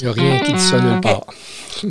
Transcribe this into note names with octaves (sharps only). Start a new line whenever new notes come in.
F3
G4
D4
F#3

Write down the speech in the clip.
il n'y a rien qui dit ça nulle part.